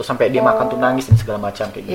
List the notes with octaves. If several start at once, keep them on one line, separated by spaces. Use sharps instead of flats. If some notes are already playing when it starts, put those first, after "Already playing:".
A3